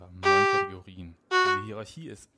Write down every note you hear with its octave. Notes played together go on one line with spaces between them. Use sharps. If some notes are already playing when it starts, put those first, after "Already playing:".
G4
F#4